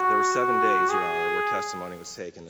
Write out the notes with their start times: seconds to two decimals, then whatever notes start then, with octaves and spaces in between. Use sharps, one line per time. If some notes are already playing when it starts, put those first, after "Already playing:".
Already playing: F#4
0.33 F#4
0.90 G#4